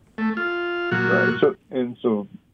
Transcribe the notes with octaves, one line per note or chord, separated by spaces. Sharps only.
A3
F4
A#2 F#3 F#4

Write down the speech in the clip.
Right. So and so,